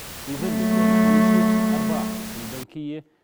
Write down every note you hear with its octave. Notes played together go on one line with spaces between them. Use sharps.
F#3 A3